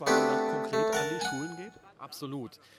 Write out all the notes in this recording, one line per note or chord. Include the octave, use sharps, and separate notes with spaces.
A3 B3 C4 D4 F#4 G4
A3
A#4 F#5 A5
F#5 G#5